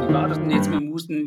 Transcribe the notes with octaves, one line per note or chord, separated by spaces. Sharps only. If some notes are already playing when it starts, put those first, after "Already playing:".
Already playing: F1 F4 G4
D#3
G2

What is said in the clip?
Wie war das denn jetzt mit dem Husten?